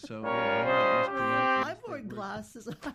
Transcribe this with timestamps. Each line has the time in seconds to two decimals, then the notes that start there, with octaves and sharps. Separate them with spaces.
0.23 G3 C#4 F4 A#4 C#5
0.66 C5 D#5
1.08 C4 G4